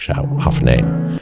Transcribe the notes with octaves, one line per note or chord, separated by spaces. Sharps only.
C#3
D3
C#3 E3
B3
A3 C#4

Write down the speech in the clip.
zou afnemen.